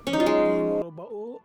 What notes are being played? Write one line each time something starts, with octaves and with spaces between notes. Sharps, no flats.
C#4
D#4
F4
G#3